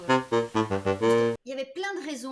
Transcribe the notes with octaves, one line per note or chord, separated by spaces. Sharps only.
C3
A#2
A2
G2
G2
A#2